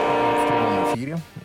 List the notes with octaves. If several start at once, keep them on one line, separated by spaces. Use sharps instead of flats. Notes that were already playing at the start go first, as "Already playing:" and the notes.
Already playing: F2 D3 G3 A#3